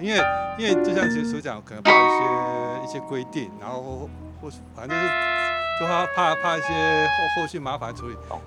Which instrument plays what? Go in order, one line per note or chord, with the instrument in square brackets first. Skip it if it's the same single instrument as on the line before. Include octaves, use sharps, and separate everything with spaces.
[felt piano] D5 G5 D#6 F6 A6 D7
D4 F4 F#4
A#3 A6
[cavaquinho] D#4 F#4 B5 C#6
[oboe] F4 [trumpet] E5
[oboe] C#5
[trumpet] G#5